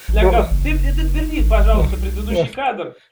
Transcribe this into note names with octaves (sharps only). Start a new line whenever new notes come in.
A1
F#1
G#1
B1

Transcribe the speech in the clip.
Ля, как- Ты это верни, пожалуйста, предыдущий кадр.